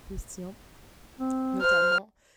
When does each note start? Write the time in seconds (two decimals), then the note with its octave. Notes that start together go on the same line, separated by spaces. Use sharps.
1.19 C4
1.62 C5 F6